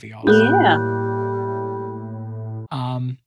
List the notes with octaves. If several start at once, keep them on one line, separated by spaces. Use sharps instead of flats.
A2 G3 A#3 F#6 G6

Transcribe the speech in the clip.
be awesome. Yeah. Um,